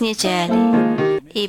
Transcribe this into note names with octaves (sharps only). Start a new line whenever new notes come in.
D#4
A#3 C4 E4 A4
D#3 F3 G#3
D#3 G4